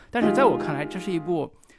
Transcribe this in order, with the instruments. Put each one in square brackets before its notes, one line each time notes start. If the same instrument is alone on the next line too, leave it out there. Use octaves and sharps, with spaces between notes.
[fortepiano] D#3 G#3 F4 G4